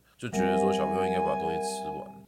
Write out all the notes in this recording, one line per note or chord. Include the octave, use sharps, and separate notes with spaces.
F#3 G3 C4 A#4 E5 F#5 G#5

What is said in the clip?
就觉得说小朋友应该把东西吃完。